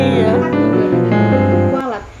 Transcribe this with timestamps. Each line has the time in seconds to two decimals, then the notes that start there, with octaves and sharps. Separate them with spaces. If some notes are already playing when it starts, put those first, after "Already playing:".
Already playing: G2 C#3
0.13 F#3
0.33 B3
0.52 G#2 D4
0.63 A2
0.72 A#2 F#3
0.92 B2 F3
1.05 A#2
1.11 G#3
1.18 A2
1.32 G2 C4
1.52 F3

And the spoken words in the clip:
iya. hati gue nih takut kualat